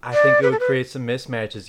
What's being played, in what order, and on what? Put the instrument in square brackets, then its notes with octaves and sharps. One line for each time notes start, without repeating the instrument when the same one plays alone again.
[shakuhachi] D5
B4
A4
B4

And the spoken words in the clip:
I think it would create some mismatches.